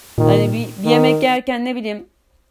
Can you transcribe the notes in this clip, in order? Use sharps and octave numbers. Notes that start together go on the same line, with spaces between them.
A#2 D#3
D#3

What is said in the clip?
hani bir, bir yemek yerken ne bileyim